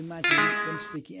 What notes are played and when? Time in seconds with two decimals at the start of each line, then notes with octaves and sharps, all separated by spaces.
0.24 F4
0.31 E4
0.38 G#3